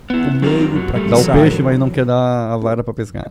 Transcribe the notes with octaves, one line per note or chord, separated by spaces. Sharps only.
B3 E4
F#3 C4 F4 G4 A#4
F#2 F#3
G3 A3
D3 E3 F#3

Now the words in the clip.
o meio para que Dá o saia. peixe, mas não quer dar a vara para pescar.